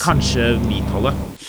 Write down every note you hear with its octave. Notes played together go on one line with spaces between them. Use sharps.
E1 C#2 G2 B2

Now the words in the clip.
Kanskje 9-tallet.